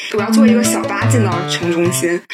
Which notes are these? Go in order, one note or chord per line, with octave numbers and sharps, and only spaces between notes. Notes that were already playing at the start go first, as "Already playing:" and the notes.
A3
G3
E4
C#4
A2
D3
F3
C3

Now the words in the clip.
我要坐一个小巴进到城中心，